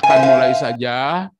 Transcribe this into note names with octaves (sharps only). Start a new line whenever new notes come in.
G#5
E5
C5
F5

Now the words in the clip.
akan mulai saja